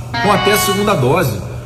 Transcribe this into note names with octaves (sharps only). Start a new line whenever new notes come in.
A#3
G#4
F#4